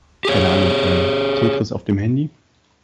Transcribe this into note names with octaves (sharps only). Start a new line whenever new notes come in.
G4 G#4 C#5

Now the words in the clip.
Keine Ahnung, äh, Tetris auf dem Handy?